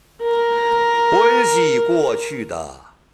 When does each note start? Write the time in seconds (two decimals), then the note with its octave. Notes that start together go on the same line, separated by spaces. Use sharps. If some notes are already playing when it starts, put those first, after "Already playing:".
0.23 A#4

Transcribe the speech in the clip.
温习过去的